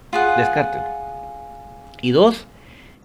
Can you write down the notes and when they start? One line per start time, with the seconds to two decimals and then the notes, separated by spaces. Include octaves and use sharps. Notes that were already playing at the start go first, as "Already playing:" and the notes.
0.13 F4 G#4 F#5